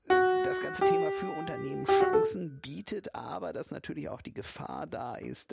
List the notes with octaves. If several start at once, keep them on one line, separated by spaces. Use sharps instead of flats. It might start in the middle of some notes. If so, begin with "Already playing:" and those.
F#4
G4
G4
F#4
A4